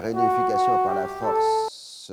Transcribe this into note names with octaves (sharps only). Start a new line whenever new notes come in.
F#4
F#4
G4
A4